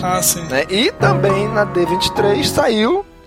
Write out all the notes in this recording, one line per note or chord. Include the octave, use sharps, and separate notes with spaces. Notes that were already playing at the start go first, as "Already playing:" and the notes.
Already playing: D#2 C#3 F#3
D#5
C#2 C#3 F#3
C#6
A#5
F#1 F#2 C#3 F#3 G#5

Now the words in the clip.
Ah, sim. né? E também na D23 saiu